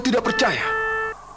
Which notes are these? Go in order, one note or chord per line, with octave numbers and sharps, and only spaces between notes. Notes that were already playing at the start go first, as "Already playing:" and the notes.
A4
A4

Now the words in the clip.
tidak percaya?